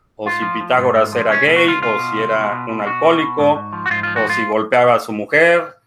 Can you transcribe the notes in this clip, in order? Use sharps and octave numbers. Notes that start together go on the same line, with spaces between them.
G#2 F4
F3
F3
G#2
G#2
F3
C#2 C#4
B2
F#4
C#2 F4
B2 F4
B2
C#2
B2
B2
B2
B2 F#4
B2
B2
G#2
G#2
F3
F#4
G#2 F4
F3 F4
F#4
G#2 F4